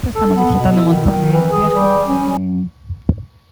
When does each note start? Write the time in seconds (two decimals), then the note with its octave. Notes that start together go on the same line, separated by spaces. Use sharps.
0.15 A4
0.35 B3
0.59 B2
0.75 E4
0.89 D#3
1.07 D#3
1.32 E3
1.50 G#4
1.73 G3
2.08 C#4